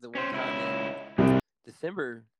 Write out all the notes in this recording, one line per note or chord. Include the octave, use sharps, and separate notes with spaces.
C#4 C5
C#2 E4
C2 G#2 D4